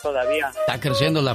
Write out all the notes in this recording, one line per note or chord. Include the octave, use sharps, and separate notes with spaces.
D#5
D#5
C#5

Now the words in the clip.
todavía. Está creciendo la